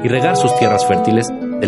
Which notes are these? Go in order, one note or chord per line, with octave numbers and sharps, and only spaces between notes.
B3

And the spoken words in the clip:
y regar sus tierras fértiles, de